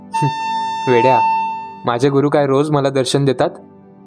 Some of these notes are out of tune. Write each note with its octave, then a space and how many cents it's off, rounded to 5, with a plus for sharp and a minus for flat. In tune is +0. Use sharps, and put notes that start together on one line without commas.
A5 +30